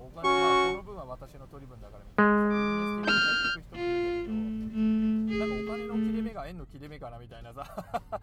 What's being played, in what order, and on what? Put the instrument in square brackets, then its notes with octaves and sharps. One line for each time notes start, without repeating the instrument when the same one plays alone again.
[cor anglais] C#4 [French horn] F#4 [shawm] C#6
[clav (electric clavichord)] G#3
[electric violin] D6
F6 G6
[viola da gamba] F4
A3
A3
G#4
A3